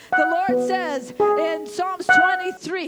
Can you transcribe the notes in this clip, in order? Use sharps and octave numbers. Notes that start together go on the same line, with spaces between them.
F#5
B3
G#4
F#5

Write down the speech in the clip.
The Lord says, says in Psalms 23,